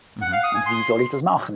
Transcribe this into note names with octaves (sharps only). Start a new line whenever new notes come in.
F#5
F5
D#6
G#5
C6